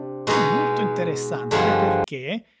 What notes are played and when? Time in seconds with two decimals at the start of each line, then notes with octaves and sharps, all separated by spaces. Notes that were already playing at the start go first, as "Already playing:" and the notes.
Already playing: C3 D4
0.27 B2 G#3 B3 D#4
1.51 G2 D3 F3 G#3 B3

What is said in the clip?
Mm, molto interessante perché